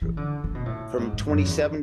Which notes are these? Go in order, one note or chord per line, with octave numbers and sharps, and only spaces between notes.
E3
D3
D3
B2
A2
G#2
G#2
F#2
E2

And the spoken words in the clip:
group from 27